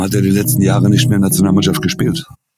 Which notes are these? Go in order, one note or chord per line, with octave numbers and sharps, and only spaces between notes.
B2
C#3
B2 D#3
B2 D#3
D#3 F#3
C#3 E3